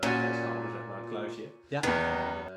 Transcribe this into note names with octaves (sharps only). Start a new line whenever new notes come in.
A#2 C#4 F#4
E2 D#3 B3